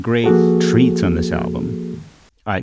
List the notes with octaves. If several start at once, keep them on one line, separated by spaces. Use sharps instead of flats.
F3 A#3 F#4 G#4 A4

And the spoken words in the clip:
great treats on this album, I,